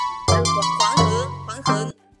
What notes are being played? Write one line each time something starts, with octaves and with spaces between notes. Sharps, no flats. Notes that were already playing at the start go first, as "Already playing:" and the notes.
Already playing: A5 B5 C#6
F#2 C#3 E3 C6 D6
C6 D6
B5 C#6
A#5 C6
F#2 C#3 E3 B5 C#6
D#3 G3 C4 C6 D6